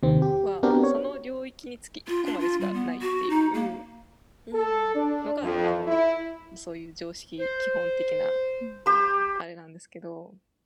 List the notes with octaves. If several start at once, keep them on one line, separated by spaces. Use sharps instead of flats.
D#2 C3 D#3 C4
G4
B3 C4 D4 F#4 G4 A#4
C#5
F4
D4
F4
G3
B3
F#4
D#4
A#3
A4
D4
F2
E4
C5
G4 C5